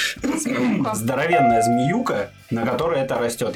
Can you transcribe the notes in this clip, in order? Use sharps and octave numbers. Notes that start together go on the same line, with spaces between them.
F5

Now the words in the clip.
Змеюка. здоровенная змеюка, на которой это растет.